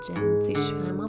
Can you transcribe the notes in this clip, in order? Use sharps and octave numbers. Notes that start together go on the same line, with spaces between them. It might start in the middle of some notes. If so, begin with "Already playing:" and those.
Already playing: B4
G#2
D3